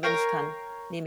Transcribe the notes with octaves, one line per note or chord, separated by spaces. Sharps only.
A#4 C#5 F5 G5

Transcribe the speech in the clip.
wenn ich kann, nehme